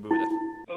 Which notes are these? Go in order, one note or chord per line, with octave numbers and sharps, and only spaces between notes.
E4